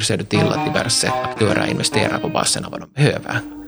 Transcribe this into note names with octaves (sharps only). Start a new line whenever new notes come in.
D#3
D3
C4
B2
A#2
D#4
A#4
C#3
D#4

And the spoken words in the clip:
ser du till att diverse aktörer investerar på basen av vad de behöver.